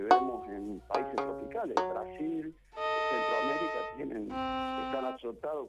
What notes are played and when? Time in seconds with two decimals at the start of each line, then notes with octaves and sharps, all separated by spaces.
0.11 F#4
0.94 C#3
1.18 C#3
1.77 F#3
2.76 A4 D#5
4.31 C4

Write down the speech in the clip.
vemos en países tropicales, Brasil, eh, Centroamérica, tienen, están azotados